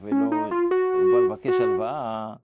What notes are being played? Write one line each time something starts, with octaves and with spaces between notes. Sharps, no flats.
C#4
D#4
F4
F#4
F#4